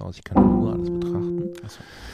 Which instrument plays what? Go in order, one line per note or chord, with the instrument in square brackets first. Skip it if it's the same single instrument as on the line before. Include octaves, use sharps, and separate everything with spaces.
[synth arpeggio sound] B1 A2 G3 B3 [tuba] F3